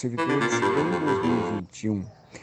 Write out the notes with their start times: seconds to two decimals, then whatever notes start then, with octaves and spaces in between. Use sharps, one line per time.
0.18 E3
0.29 D3
0.40 A#2
0.51 A#2
0.62 G2
0.76 F2
0.91 F2
1.06 G2
1.22 E2
1.29 F2